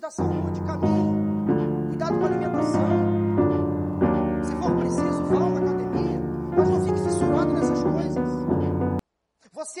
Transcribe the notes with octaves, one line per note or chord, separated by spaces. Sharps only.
F#1 F2 D#3
G#1 G#2 D#3 F#3 D#4
D2 D3 F3
A#1 A#2 F3 G#4
F#4
F4
F4
D4
D#4
G#1 G#2 F3 D#4
F4
F#1 F2 D3 F#3 D4
D#2 D#3 F#3 D4
F1 F2 F3 B3
D4
B1 B2 F#3
F#4
D#2 D3 F3
F4
G#1 F#2 D#3 F#3 F#4
G#4
F4
D#2 D3 F3 F4
D4
D#4
D4
B3
D4
D#2 D#3 F#3
B3
F#1 F#2 D3 F3
B3